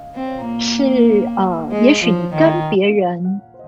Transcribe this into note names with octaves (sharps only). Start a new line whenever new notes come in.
C4
A#3
G#3
F3
D#3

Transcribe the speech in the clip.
是呃，也许你跟别人